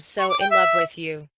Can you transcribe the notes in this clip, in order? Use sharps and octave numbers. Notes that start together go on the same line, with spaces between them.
C#6
D6
G5
E5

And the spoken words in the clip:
so in love with you.